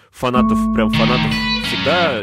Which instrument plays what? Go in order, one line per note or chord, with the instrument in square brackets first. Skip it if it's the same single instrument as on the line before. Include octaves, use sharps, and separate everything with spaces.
[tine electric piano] G1 A3 C#6
[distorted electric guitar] D3 D#3
B4
F#3 C#4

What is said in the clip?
фанатов, прям фанатов всегда